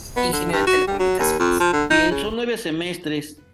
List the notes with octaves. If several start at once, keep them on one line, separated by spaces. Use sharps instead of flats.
B3
D3
G2
F#4
G3
F#3
D#2
F2
F3
D3
D#4
C#3